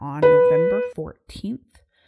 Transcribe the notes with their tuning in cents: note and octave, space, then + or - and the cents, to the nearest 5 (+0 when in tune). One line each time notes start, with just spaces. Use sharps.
B4 +0